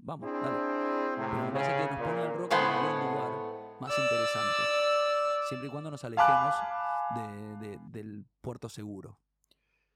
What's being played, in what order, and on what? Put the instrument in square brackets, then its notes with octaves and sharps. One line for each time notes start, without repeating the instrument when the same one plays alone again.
[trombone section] C4 D4 E4 G#4
A2 C3
C#3
A#2
[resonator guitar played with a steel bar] A2 G#3 A3 B3 C5 F#5
[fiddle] D5 E6
[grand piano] F5 G#5 A5 B5 D6 F#6